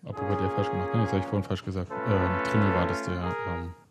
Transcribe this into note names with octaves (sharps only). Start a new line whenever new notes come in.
A#3 C#4 F4 G#4
A3 C#4 F4 A4 B4
G#4 A#4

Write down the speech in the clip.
apropos der falsch gemacht, ne? jetzt habe ich vorhin falsch gesagt, ähm, Trimmel war das, der ähm,